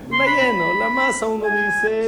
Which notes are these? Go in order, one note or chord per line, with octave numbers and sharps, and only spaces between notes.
C6
B5
B5
G#5